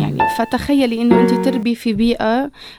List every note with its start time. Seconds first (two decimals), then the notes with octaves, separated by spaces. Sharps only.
0.20 A5
1.11 F#3 A#3